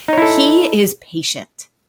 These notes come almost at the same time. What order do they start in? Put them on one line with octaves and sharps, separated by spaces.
D#4 C#5 E4 A4